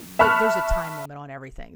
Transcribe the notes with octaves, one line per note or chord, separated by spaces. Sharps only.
E5 A5 B5 C#6 F6 F#6